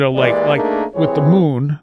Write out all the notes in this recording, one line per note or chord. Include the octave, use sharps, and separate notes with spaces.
E3 G#3 A#3 G4 D5
A3 A#3 D4 D#4 G#4 A#4
C2 E3 C4 G#4 C#5